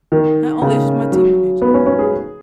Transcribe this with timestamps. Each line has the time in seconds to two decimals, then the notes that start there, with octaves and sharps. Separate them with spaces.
0.12 D#3
0.62 C#3
1.12 F#3
1.62 B3
1.74 C#4
1.86 C#4
1.99 G#4